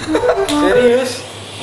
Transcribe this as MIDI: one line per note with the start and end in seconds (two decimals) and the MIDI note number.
0.07 0.15 63
0.21 0.32 71
0.35 0.43 67
0.48 0.67 62
0.71 0.86 71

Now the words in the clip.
Serius.